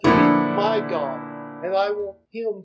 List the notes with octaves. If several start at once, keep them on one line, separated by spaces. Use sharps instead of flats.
A#2 D3 F3 B3 E4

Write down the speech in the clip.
to be my God, and I want Him